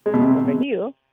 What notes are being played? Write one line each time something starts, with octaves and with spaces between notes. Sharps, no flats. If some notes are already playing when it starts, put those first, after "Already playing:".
G#3
B2
C3